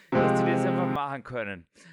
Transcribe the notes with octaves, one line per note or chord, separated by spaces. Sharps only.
C3 F3 G#3 C4